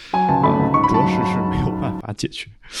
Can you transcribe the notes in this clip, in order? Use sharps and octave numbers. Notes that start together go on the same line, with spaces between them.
F#3 G#5
C#2 A5
A3 B5
C#2
G#2 C#6
B5
F#3
A5
F#3
F#3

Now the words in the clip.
呃，着实是没有办法解决，